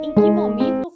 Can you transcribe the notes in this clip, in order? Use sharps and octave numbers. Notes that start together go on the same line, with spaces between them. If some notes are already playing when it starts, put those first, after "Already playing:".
Already playing: D#4
G#3 G#4
C4